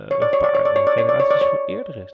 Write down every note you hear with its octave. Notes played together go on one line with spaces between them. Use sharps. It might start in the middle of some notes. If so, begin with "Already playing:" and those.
C#5
D5
C#5
D5
C#5
D5
C#5
D5
C#5
D5
C#5
D5
C#5